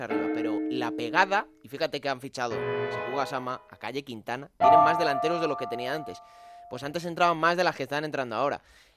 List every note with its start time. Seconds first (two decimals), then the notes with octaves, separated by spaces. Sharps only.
0.10 D#4 A4 F5
2.51 A#1 B2 A3 F4 G#4 B4 A6
2.92 D#5 G#5 B5 C6
4.60 E5 F5 A5 D6